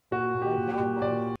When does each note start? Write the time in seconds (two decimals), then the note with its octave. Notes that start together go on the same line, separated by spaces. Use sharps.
0.11 A#2 F#4
0.34 A#2
0.42 G4
0.57 A#2
0.72 G4
0.79 A#2
1.02 A#2 D5